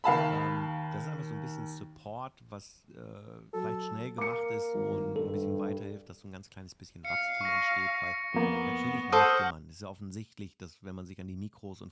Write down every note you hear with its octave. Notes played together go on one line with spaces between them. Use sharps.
D#2 F5 A5 B5
F#3 A4
A#3 D6 C#7
G#1
G2 A4
F5 C#7
C#6 A#6
F2 A#3 B3
A4 C5 F#5 D#6 F6 G6 C7